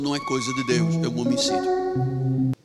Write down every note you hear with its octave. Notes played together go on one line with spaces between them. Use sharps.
C#6
E3
C#4
F#4
C3